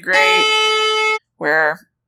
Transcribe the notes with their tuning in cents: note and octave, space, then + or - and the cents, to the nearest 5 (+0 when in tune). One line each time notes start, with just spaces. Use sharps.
A4 -25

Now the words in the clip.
great, where